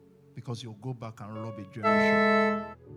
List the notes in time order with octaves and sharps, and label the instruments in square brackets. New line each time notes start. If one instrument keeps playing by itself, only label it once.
[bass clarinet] G#3 [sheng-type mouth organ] A4 [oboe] E5